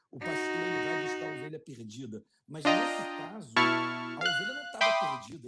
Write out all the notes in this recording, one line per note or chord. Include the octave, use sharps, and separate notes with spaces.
D#4 F#4
D4 F4 D#5 G5 A#5
B2 E4 A5 C#6 F6
F5 F#6
E5 G5 B5 C6 D6 D#6